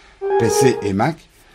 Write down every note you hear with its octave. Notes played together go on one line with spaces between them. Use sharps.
G4
G#5
A#4
G#4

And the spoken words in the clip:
PC et Mac.